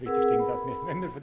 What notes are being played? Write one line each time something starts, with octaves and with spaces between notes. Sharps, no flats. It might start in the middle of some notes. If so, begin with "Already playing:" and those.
C4 G#4 A#4 B4 F#5 E6
B5